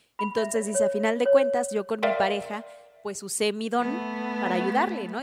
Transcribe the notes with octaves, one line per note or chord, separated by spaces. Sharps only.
B5
E5
D5
C#5
C#5
A#4 D5 E5 F5 G5 C6
A3 B3